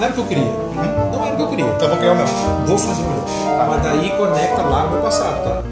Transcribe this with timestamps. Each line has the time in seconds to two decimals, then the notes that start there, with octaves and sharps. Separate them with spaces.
0.13 G2
0.34 A3 A#4
0.55 E3
0.76 D4 G4
0.96 G2 A4
1.17 A3 A4
1.38 E3 A#4
1.59 D4 B4
1.80 A#2 E5
2.01 A#3
2.21 G3
2.42 D#4
2.63 A#2
2.83 A#3
3.04 G3
3.25 D#4
3.46 D3 F5
3.67 A#3
3.87 G3 D#5
4.08 D4
4.29 D3 C5
4.50 A#3 B4
4.62 B4
4.71 G3 A#4
4.91 D4 A4
5.12 G2 D#5
5.33 F#3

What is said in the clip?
era o que eu queria. Uhum. Não era o que eu queria. então eu vou criar o meu. Vou fazer o meu. Tá. Mas daí conecta lá no meu passado, tá?